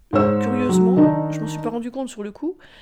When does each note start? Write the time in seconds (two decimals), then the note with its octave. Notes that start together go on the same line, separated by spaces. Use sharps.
0.13 G#2 C5 C#5 E6
0.69 F#3
0.97 D#3 D4 D#4